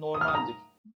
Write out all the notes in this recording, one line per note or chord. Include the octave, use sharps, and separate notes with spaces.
D#6
F6
D#6
A#5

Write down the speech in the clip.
normaldir